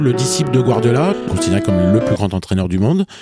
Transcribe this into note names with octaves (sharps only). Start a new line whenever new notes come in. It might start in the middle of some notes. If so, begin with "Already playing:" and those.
Already playing: A2
F#3
F#3
A3
B3
E4
D4
C4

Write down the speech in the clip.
le disciple de Guardiola, considéré comme le plus grand entraîneur du monde.